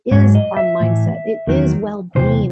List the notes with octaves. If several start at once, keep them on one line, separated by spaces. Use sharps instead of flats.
G#2 F#3 C#5
D#5
E5
A2 E3
E2 D#3 F#3
E2 C3 E3 C5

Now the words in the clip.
is our mindset. It is well being,